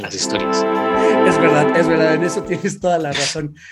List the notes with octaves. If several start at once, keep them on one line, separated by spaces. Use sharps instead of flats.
G3 C4 E4 A4